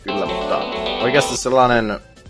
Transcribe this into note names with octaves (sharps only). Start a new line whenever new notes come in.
A3 C4
F#3 A3
D4
C4
B3
F#3 A3
G3 B3
A3 C4
G3 B3